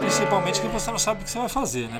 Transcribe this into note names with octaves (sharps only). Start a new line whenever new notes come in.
D3 A3 C#4 D4